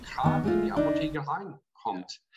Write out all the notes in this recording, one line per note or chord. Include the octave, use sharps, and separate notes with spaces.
D#3 B3
G#3 A3 F4
D4 D#4